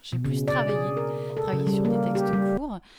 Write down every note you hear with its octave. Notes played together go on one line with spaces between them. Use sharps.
B2
C#3
D5
G#4
A#4
A4
C#3
G3
A#3
G4
G3